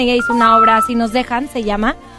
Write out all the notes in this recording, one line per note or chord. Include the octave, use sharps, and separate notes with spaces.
F6
A#5
E6
E6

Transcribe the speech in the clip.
Ella hizo una obra Así nos dejan, se llama.